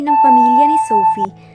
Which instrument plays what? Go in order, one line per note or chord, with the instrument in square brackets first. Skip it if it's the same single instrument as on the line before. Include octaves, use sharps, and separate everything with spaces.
[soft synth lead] A5